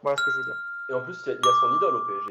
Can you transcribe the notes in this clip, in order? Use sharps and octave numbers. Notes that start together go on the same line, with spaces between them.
F6
D6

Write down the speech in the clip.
Voilà ce que je veux dire. Et en plus, il y, a son idole au PSG.